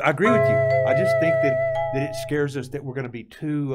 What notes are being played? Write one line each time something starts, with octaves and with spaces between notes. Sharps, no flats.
G#2 C3 G#4 E5
C5
G#5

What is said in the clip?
I agree with you. I just think that that it scares us that we're going to be too.